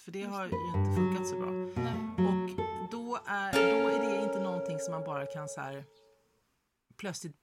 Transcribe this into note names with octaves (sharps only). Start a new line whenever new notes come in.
B4
G2
F#3
B2
A3
F#3
A4
C#4 A4 A#4 F5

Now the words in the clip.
För det har ju inte funkat så bra. Nej. Och då är, då är det inte någonting som man bara kan så här plötsligt